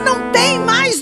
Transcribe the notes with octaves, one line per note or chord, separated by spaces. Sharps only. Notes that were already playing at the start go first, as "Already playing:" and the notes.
Already playing: C2 A3 B3
F3 C4